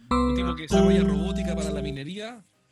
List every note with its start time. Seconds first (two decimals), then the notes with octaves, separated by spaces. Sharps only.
0.11 C2 B3 B4 C6 D6 E6
0.70 B1 F3 G3 G4 E5